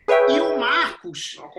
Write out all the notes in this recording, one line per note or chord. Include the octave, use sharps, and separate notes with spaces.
G#4 B4 C#5 E5 G5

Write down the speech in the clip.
E o Marcos,